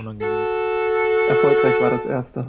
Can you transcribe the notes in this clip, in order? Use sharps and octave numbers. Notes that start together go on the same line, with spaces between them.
F#4 A4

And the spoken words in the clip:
unangenehm. Erfolgreich war das erste.